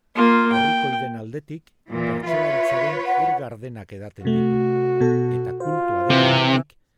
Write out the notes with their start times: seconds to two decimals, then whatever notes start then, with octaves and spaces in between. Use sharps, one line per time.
0.16 A#3 F4
0.52 G5
1.90 A#2 E3
2.28 F4 B4 C#5 E5
3.06 F#5
4.25 C3 A3 F#4
5.01 B2 A4
5.60 F4 C5
6.10 C3 E3